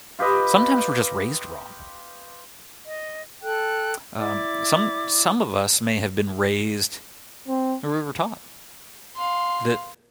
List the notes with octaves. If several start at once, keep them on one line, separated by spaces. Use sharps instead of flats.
F4 G4 B4 D#5
D#5
A4 G5 F#6
E4 D5 D6
C4
F5 C6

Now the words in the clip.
Sometimes we're just raised wrong. Um, some, some of us may have been raised, or we were taught, that